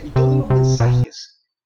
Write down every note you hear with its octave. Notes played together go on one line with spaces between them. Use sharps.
C3
C3
A#2
B2